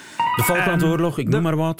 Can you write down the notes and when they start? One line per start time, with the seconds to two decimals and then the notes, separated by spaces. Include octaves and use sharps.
0.20 A#5
0.27 B5
0.34 D#6
0.41 F#5
0.48 G6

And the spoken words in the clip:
De Falklandoorlog, ik De- noem maar wat.